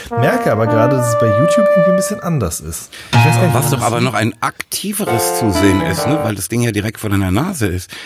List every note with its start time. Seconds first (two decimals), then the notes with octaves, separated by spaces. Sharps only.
0.12 A#3
0.66 D4
0.98 D5
3.13 A#2 G#5
5.07 F3 A4 F#5
5.55 D4 E4
5.79 E3
5.97 D3 D#3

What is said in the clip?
Merke aber gerade, dass es bei YouTube irgendwie ein bisschen anders ist. Ich weiß gar nicht, was doch aber noch ein aktiveres Zusehen ist, ne? weil das Ding ja direkt vor deiner Nase ist.